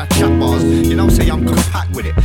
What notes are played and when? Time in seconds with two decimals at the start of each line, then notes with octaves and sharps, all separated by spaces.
0.15 E1 E2 C#3 E3
0.58 E1 E2 C#3 E3
0.99 A#2 F#3 B3 E4
1.41 A#2 F#3 B3 E4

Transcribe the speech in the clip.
I chat bars. You know, say I'm compact with it.